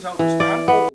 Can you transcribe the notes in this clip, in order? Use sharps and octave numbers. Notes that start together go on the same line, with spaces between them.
E3
D5
B3